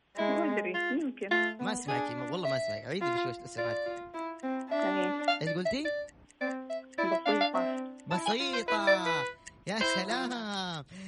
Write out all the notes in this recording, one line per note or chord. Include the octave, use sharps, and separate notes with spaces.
G#3 E4
F4
A3 F4
B3
D4 G#4
E5
F4
F4 D5
F4
E4
C4
D4 E5
F5
D5
E5
D5
C4 D5
E5
E4 D5
E5
D4 F5
F5
C4 E5
E4 A5
G#5
F4
C5
E4 B4
D5
B4
E4 C5
F4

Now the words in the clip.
ما أدري يمكن ما أسمعك والله ما أسمعك. عيدي بشويش لو سمعتي. اي إيش قلتي؟ بسيطة. بسيطة. يا سلام.